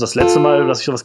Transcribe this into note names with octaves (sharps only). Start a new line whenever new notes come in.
F4 A4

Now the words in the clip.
das letzte Mal, dass ich sowas